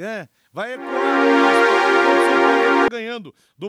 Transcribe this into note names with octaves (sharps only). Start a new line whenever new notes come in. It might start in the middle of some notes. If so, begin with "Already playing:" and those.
C#4 F4 G4 A#4